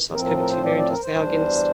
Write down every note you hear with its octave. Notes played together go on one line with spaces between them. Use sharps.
A2 F3 C4 A#4
A#4
A#4
C5
D5
D5
A#4
C5
E2 E3 G3 D4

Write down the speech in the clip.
SARS CoV 2 variant as they are against